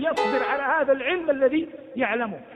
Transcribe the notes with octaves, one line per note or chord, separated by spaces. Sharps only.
G#4 A4 B4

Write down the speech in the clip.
يصبر على هذا العلم الذي يعلمه.